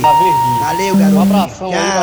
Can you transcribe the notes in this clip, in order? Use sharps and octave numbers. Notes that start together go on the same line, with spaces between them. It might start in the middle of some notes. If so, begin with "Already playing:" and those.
A#5
G3